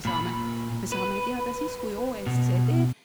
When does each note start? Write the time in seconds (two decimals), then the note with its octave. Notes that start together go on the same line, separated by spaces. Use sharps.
0.05 A#2 B5
0.92 B4
2.26 B2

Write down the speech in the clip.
saame? Me saame teada siis, kui OSCD